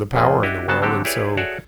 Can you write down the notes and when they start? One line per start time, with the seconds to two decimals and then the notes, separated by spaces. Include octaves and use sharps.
0.15 A#1 F2 F3 A3 G#4
0.43 D4 E4 F#4 G4 D#5
0.68 C#3 F#3 B3 F#4 C5 A5
0.82 D3 F#3 G3 C4 G4 A4
1.05 E4 G4 G#4 B4 C#5 D5
1.37 F#4 G#4 A4 C#5 D5 E5